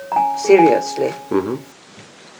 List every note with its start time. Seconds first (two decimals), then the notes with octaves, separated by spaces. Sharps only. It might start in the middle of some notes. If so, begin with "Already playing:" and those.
Already playing: C#5
0.12 A#5
0.16 C#4 G#5
0.44 G#4
0.59 G#5
0.73 C#4
1.02 C#5
1.31 C#4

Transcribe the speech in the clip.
seriously. Mm-hmm.